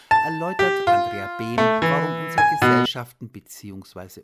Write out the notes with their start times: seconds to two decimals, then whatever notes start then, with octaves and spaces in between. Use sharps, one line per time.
0.11 A5
0.59 G4
0.87 F4
1.58 A3
1.82 E3
2.38 G#5
2.62 B2